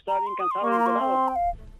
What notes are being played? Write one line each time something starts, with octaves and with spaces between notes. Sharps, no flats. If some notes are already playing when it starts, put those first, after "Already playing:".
A#5
C6
D#6
C6
A#3 C#6
C6
A#5
C#6
C6
C4
G5
F5